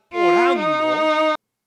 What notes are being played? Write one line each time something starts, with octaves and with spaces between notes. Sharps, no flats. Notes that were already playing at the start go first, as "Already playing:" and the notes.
F4
D#4